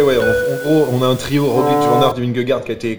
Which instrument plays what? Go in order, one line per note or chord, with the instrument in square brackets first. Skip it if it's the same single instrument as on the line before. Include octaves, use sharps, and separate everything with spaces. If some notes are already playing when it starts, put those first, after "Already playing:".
[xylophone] B4 F#6
[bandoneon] D3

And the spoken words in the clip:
Ouais, en, en gros, on a un trio Roglic, Van Aert, Vingegaard qui a été